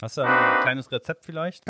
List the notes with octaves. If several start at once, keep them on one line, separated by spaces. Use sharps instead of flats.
A#3 C4 D4 D#4 F#4 B4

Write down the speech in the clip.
Hast du ein kleines Rezept vielleicht?